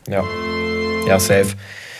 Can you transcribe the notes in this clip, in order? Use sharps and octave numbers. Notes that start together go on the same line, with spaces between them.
F2 A3 C6